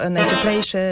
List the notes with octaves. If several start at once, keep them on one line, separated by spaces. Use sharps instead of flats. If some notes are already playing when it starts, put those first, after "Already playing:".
G#3
A2
C4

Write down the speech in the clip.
najcieplejszy,